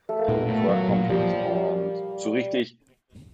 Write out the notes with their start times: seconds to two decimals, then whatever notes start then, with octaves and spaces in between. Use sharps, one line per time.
0.09 A3
0.19 A#3
0.29 A#2 B3
0.49 A3
0.69 F#3 A#3
0.89 A#2
1.09 F3 G3